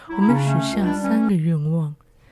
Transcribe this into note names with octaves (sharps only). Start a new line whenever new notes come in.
F#3 E4
E4
C#3 C#4
D4
A3 C#4
C#2
G3 D4
E3 C#4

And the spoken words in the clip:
我们许下三个愿望：